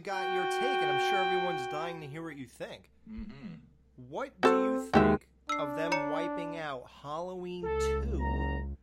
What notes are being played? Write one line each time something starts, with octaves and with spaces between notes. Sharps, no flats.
F#4 G5
C4 F#4 A4
D#2 G#3 F#4 G4 E5
D4 E6 C7
C#5 A#5 C#7
C#2 A4
F#1 F#2 A#5